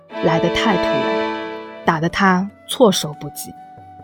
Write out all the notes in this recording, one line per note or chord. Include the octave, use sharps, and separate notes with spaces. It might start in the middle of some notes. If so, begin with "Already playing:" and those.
A3 E4 D5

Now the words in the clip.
来得太突然，打得他措手不及。